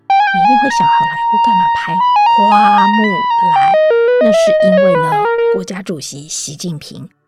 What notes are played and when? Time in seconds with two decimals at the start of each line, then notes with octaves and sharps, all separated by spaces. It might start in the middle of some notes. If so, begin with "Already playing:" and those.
0.10 G5
0.20 G#5
0.27 G5
0.45 G#5
0.70 A#5
2.00 B5
2.16 G#5
2.26 A#5
2.52 G#5
2.78 A#5
2.93 A#5
3.04 B5
3.30 A#5
3.56 G5
3.74 D#5
3.90 A#4
4.08 B4
4.21 D#5
4.34 E5
4.47 D#5
4.60 D#5
4.72 D#5
4.77 C#5
4.95 B4
5.12 G#4
5.25 A#4
5.38 A#4